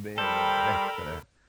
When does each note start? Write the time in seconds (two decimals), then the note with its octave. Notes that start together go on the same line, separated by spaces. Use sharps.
0.18 G3 A4 A#4 C5 G5 B5